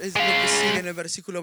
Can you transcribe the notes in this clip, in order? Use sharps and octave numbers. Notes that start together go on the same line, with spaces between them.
G#3 F5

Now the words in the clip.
es lo que sigue en el versículo